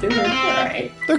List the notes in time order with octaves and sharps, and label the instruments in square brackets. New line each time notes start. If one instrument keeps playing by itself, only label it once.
[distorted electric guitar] A#4
F5
F4
C4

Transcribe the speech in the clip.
They're all right. They're